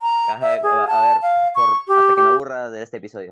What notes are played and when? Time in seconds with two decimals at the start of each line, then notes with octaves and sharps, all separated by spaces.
0.01 A#5
0.42 E5
0.63 G#4
0.88 A5
1.22 F5
1.55 C#6
1.88 G4
2.16 G4